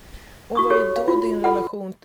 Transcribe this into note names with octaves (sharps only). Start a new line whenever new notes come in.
F#4 C#6 D#6
F#4 G4 A4 C#5
F5
F4 F#4
F4 A4 B4 F#5